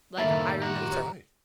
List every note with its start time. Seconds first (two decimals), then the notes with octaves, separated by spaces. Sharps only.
0.18 F#2 A2 D#3 A#3 E4 A4 E5 A5
0.62 G4 F#5 A#5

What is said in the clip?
Like, I It's remember. high.